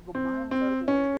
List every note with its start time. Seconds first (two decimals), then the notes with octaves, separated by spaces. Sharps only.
0.15 C4
0.51 C4
0.88 C#4